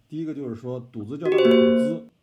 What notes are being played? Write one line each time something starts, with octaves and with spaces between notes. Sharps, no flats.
F#4
G4
C5
A#3
C5